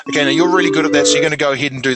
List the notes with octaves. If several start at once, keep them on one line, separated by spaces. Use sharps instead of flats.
C#4
E4
G4
D4
D4
B4
A4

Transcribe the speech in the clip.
Okay, now you're really good at that, so you're going to go ahead and do